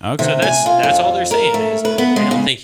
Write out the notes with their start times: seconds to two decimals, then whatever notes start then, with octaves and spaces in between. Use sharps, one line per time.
0.19 C3
0.42 G#5
0.66 F4
0.83 F2
1.31 A#4
1.54 A3
1.85 B4
1.98 B3
2.16 G#3
2.31 C#3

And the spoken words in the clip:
Okay. So that's that's all they're saying is I don't think